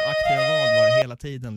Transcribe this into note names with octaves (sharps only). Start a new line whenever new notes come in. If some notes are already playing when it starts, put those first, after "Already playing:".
Already playing: D#5
F5
D#5